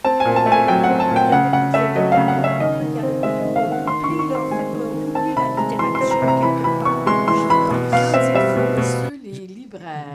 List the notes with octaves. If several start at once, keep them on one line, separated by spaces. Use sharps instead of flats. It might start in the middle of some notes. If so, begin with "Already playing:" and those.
C4 A5
G#5
A#2
A5
A3
G#5
F#3 G5
F#5
C4
A5
A#2
G5
C#3 F#5
C#3 F#5
A3 E5
F#3 D#5
C#3 F5
F#5
C#3
E5
D#3 D#5
D#3
C4
G#3 E5
D#5
D#3
F5
D#3
F#5
D#3 C6
D#3 C#6
C#6
C4
C6
G#3 G#5
D#3
D#3
C4 A5
C3 B5
G#3 A#5
E3 C6
C6
C4
A#5
C3
A#5
E3 B5
E3 B5
B3 C#6
G#3 C6
E3 C6
E3 B5
B2
B2 F5
C4 E5
G3 E5
B2
B2